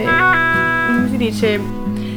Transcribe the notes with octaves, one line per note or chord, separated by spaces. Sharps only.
E4
F#4
E4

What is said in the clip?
come si dice,